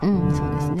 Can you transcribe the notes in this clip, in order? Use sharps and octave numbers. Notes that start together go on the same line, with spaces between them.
F1 D#2 D3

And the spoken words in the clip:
はいはいうん、そうですね。